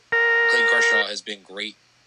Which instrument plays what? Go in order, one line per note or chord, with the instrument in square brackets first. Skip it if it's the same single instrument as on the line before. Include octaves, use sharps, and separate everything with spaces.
[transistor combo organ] A#4